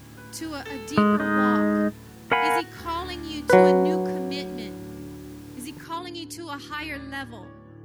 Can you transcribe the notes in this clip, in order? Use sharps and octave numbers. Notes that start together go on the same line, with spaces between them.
G#3
G#3 D#4
A#4 F5 F#5 G#5 B5
F#3 B4